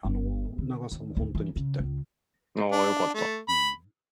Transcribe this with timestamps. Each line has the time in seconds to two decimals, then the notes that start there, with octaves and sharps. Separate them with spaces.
0.05 G1
0.58 D3
0.92 D#2
1.17 D2
1.35 E3
1.56 C#3
1.79 C#2
2.72 D4
3.14 A3
3.48 B5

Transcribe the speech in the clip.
あの、長さも本当にぴったり。おー、よかった。うん。